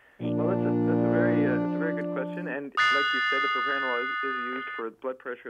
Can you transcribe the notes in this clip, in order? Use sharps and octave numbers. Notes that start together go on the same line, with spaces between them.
A#2 F3 D4
D#6 F#6 A6 C7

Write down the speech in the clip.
Well, it's a it's a very uh, it's a very good question, and like you said, the propranolol is, is used for blood pressure.